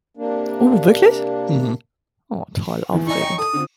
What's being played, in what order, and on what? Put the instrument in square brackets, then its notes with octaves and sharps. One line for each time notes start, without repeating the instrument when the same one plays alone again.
[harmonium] C3 A#3 D4
[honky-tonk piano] E2 E3
[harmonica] D#4 C#6 [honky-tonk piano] E4 D5 G#5
[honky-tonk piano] C#5 D#5 G5
[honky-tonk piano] A4 [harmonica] D#6
[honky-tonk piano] D3 C4 F4